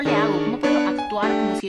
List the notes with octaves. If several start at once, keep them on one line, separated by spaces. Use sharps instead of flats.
D#3 D4 G#4 A#4 C#5 D5
B3 D4 B4 C#5
G#5
A3 D4 G4